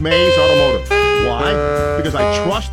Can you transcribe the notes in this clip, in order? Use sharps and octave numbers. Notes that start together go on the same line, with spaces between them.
C5
G#4
D3
G#3